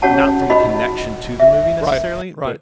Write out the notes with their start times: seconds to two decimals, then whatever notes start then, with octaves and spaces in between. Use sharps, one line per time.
0.02 C#4 F#4 C#5 F#5 A5
0.50 D#4 F#4 D#5 B5
1.40 E5